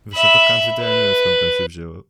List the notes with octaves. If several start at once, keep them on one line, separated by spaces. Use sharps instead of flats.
E5 B5
B4